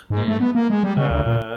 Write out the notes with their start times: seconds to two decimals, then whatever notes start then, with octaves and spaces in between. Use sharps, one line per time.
0.10 G#2
0.28 A3
0.40 B3
0.55 A#3
0.70 G#3
0.83 G3
0.97 C#3
1.11 D2
1.26 A#2